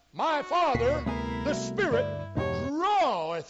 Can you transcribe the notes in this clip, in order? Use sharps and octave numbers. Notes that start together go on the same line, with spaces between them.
F#4
D2 A#2 B6 C7
C2 A3 B3 E4 A#4 G#5
F#4 E5
D2 G2 E4 D5
E2 B2 G#3 D#4 G4 C#5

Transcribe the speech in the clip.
my Father, the Spirit, draweth